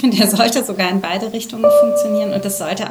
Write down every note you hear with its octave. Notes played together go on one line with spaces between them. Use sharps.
D5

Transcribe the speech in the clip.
finde, er sollte sogar in beide Richtungen funktionieren und das sollte